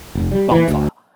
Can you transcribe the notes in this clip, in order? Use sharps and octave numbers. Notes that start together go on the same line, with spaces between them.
F1
G3
E3
D2